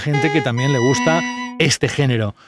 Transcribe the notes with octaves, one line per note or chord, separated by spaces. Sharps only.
G#4
B5
B3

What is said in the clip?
gente que también le gusta este género.